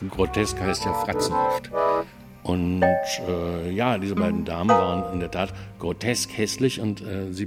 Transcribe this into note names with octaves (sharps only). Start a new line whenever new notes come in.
F#4
G4 E5
A#3 D4 A4 B4
D#2 C3 D4 D#4 A4 B4
C4 D4 A4 B4 C5
E4 G#4 B4 D5 D#5
C#5 D#5 G5
G#3
A#4 B4 F5 G#5 A#5 D#6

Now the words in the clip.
Grotesk heißt ja fratzenhaft. Und äh, ja, diese beiden Damen waren in der Tat grotesk hässlich und äh, sie